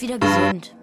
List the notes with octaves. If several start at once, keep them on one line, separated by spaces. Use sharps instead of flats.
G2